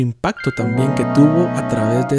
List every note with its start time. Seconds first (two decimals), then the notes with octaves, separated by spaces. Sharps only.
0.37 F6 G6 C7
0.60 B2 F#3 B3
0.76 A3 C#4 D#4
1.92 F#3 F5